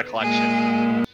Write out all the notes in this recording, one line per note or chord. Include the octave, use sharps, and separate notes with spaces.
A#2 G#3 G#4